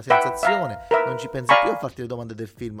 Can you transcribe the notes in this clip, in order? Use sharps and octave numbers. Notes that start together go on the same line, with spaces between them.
B4 E5 F#5 G5
E5 F5 A#5
A#4 B4 E5
D5 F5 G#5 A#5 B5 C#6